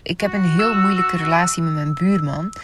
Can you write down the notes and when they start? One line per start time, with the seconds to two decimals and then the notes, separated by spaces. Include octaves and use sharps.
0.20 F#4
0.59 E6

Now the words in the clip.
Ik heb een heel moeilijke relatie met mijn buurman.